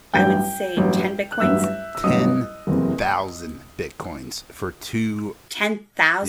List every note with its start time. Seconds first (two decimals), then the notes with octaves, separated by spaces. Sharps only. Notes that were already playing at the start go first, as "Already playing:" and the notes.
0.13 A1 G2 F#3 G5 G6
0.77 A1 G2 F#3
1.32 F#6
1.40 A1 G2 F#3 E5 E6
1.95 E6
2.04 A1 G2 F#3 D#5 D#6
2.67 F#1 E2 C3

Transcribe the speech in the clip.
I would say 10 bitcoins. 10,000 bitcoins for two. 10,000.